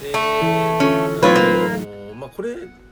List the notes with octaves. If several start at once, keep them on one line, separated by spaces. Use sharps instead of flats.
A3
E3 E4 A4
D3 C#4 F4 A4
F#3 A3 C4 D#4 F4 B4 C#5
A#3